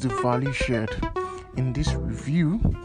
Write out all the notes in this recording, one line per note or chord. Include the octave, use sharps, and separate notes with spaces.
G4
F#4
A4
B4
C5
D5
B4
E4
F#4
C2 C3 E3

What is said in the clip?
the value shared in this review.